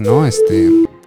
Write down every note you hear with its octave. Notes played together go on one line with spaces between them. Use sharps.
B4
A4
E4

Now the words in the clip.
¿no? Este